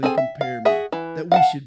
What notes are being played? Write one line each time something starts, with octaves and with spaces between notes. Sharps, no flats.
C4 G#4 A4 G#5
E5
F5
F#4 G#4 E5
E3
F5 F#5 A5